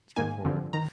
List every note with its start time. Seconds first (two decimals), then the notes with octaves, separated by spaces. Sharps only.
0.16 G#2 D#3 A#3 D#4 G#5
0.45 G2 D3 F3 C4
0.73 D#3 A#5